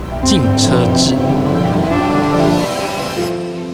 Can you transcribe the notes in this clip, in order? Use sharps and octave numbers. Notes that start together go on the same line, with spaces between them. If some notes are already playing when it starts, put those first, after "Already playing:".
G2 C4
D3
F3
G2
G2
D3
F3
G2
G2 D4
D3
F3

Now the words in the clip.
静车志。